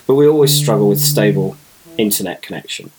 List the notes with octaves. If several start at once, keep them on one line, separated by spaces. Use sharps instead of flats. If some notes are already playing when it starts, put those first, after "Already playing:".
D3
E3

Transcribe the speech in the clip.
But we always struggle with stable internet connection.